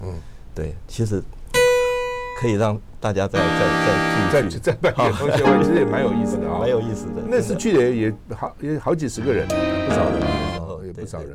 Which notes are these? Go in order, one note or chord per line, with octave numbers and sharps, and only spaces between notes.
B4
E3 A#3 D4 D#4 G4
G3 A#3 D4 G#4
F#2 E4 G5
C4 D#4 D#5
E2 G#3 A#3
D2 F4 C6